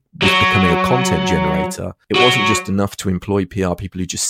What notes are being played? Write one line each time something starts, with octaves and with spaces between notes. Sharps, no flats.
F#3
F#3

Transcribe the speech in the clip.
was becoming a content generator, it wasn't just enough to employ PR people who just